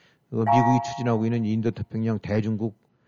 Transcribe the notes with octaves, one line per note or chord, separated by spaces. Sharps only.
F5 G#5 A#5 C#6